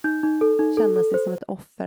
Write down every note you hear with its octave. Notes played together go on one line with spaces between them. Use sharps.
D#4 G6
D#4
A4
D#4
A4
A4
C5